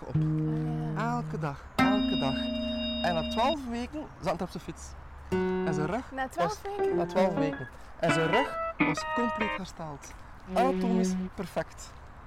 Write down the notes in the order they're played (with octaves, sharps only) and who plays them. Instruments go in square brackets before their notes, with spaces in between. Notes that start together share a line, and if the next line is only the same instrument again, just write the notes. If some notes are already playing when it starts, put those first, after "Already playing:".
[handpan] D#3
[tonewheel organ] A#3 D#5 [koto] C4
[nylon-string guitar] F#3
[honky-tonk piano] G4
F3
G3
C#4
G#6
[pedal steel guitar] D4 E4 E5 F#5
A4 A#5 B5
E5
E3 B3 D4 D#4
D#5 A#5
D#4 C5 D5 A#5 C6
[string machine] F#3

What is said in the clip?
op. Ah, ja. Elke dag, elke dag. En na 12 weken zat hij op zijn fiets. En zijn rug Na 12 was, weken? na 12 weken. En zijn rug was compleet hersteld. Anatomisch perfect.